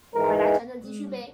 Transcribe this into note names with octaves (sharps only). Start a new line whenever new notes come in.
G#2 E3 G#3 A#4